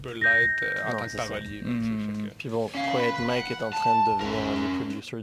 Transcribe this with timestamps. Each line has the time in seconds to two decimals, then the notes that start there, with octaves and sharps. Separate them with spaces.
0.21 G6 A#6
2.75 C#4 F5
2.96 B4 B5
3.30 F#5
3.73 A5
4.21 C#4 A#4